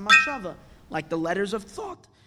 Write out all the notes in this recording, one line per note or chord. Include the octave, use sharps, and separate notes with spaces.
E6 G6 A#6 D#7 E7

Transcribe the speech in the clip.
like the letters of thought.